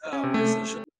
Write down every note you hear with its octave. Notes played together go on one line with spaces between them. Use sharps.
C#4
C3
A3